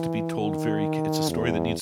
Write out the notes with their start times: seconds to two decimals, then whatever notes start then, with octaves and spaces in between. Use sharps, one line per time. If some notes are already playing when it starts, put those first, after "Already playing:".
Already playing: E3
0.39 D#3
1.29 E2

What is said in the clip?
to be told very. It's a story that needs